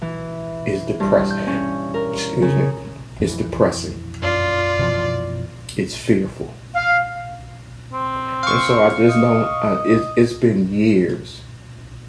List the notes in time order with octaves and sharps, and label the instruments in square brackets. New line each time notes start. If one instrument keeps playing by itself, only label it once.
[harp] E3
G2
G6
C#4
A#4
C#3
[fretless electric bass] F2 E3
[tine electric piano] F#2 [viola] F4 [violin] D5
[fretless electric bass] B2 E3 F3
[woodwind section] F5
[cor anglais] C4
[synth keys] F5 C#6
[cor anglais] D#5